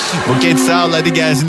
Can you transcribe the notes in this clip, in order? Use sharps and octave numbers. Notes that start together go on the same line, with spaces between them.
C4 F#4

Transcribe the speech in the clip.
Buket sağ ol hadi gelsin